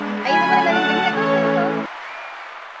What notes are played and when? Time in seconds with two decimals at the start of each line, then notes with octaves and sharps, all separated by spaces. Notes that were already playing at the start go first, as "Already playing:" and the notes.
Already playing: G#3 B3 D4
0.26 D3 F#3 A3 C#4 G#5 B5
0.71 F#5 A5
1.15 E3 A3 C#4 A4 C#5